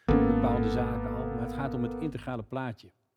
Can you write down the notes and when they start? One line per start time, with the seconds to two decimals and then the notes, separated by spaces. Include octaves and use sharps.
0.08 G#1 C#3 A#3 B3 C#4 A4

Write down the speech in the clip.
bepaalde zaken al, maar het gaat om het integrale plaatje.